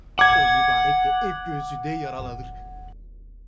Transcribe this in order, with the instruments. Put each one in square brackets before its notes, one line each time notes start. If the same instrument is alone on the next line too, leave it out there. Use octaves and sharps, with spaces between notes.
[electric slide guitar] F#5 [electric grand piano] D6 G#6